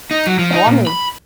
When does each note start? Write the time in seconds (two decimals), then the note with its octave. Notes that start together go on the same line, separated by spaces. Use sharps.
0.11 D#4
0.27 F#3
0.39 F3
0.53 D#4
0.67 A#2
0.87 B5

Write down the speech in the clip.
homem